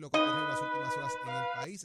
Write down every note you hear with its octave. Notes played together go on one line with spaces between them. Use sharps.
D#4 B4 D#5
B4 F5